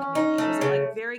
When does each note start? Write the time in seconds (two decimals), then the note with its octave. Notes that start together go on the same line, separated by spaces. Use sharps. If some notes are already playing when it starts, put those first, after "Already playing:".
Already playing: C#4
0.15 D#4
0.38 A3
0.61 C#3